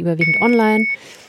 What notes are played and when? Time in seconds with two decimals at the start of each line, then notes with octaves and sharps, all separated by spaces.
0.21 C#7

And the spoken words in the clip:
überwiegend online